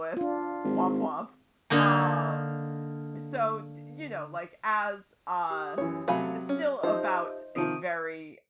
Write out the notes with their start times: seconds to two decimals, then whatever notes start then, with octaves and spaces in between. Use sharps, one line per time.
0.17 D4 F4
0.64 G#1
1.70 D3 A#3 D#4
5.50 G4 D#6
5.78 F#2 E3 C#5
6.08 C3 F#3 A3 F5 G#5 B5
6.49 C#4
6.83 F3 D#4 G4 C5 D#5 E5
7.56 C3 D#3 F3 D#6 D7 D#7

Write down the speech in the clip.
with. Womp womp. Um so you know, like as uh still about a very